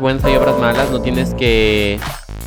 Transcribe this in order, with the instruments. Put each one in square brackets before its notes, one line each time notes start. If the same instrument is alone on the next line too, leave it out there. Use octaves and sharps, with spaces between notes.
[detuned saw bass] A#1 [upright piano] G2 A3 E6 [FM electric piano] B4 C5 [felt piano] D5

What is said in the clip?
buenas, hay obras malas, no tienes que